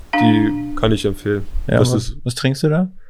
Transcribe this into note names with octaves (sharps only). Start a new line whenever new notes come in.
D4 F5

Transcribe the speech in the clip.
Die kann ich empfehlen. ja das was, ist was trinkst du da?